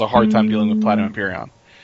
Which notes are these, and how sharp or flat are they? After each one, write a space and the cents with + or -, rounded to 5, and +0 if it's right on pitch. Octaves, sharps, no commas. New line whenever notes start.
A3 -35